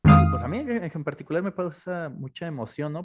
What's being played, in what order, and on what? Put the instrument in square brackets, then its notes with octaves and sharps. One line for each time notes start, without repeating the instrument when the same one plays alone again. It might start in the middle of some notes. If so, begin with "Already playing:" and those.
[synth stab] F2 D#3 G#3 F5 D#6